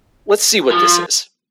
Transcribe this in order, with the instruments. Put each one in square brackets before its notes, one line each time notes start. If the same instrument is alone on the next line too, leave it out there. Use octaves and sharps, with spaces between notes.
[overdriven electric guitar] F3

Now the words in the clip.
Let's see what this is,